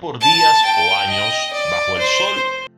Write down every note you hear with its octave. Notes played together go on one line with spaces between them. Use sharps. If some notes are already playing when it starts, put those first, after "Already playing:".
A5
G5
D#5
D5
C5